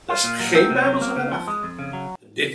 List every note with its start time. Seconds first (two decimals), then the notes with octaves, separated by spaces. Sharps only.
0.09 F4
0.24 A#2
0.40 F#3
0.55 C4
0.70 C3
0.86 F#3
1.02 A#3
1.16 C#3
1.32 F3
1.48 G#3
1.63 F2
1.79 C#3
1.93 F#3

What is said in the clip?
Dat is geen Bijbelse gedachte. Dit